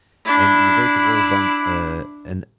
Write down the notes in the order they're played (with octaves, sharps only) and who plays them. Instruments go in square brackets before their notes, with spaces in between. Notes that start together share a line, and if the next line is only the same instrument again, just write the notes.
[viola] D4 E4